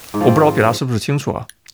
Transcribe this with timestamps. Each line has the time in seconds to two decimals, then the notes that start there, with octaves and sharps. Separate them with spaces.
0.14 G#2
0.20 F3
0.27 C4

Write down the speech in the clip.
我不知道我表达是不是清楚啊？